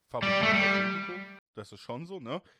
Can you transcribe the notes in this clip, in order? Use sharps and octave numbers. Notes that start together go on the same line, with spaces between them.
G3
A3
G3